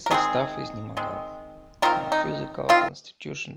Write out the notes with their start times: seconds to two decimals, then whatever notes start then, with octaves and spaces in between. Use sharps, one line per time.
0.06 A#4
0.11 D#3 G#3 C4 D#4 G#4
0.97 D#3 G#3 C4
1.82 D#3 C4 F4 A#4
2.12 D#4
2.69 D#3 C4 F4